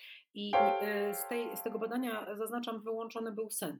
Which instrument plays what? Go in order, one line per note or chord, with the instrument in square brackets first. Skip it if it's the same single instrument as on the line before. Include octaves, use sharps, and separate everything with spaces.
[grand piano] G4 A4 C5 C#5 F5 G5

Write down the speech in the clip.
I y, z, tej, z tego badania zaznaczam, wyłączony był sen.